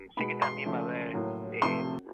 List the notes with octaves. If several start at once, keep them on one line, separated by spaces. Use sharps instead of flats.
B2 G#3 B3 B5
C6
C#3 F3 A3
A2 F#3 A#3
C3 F3 A3 C6